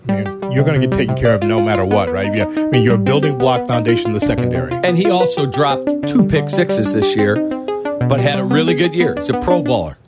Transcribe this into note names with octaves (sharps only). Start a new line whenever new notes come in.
G3
G4
G3
C3
C3
G3
C3
D5
F4
F4
F4
B3
B3
D#4
D#4
D#4
G4
G3
C4
G4
B3
B3
D#4
F4
F4
D4
B2
C3
F4
B3
F4
B4
G4
G4
C4
D4
D3
G3
D3
G3
G3
D4
G4
C4
D#4
C4
G#4
D4
B2
G3
G3
B3
G#4
G#4
B3
D4
B3
D4
D4